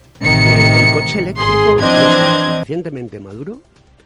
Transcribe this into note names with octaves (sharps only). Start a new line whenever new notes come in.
A1 C3 D#3 C#7
G#1 G#4 C6
E3 F3 C4 D4 D#5 G#6